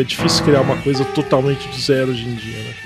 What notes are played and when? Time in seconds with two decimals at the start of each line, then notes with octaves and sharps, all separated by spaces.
0.19 A#1 G#2 E3 C#6
0.94 G4 G#4 G5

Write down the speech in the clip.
É difícil criar uma coisa totalmente do zero hoje em dia, né?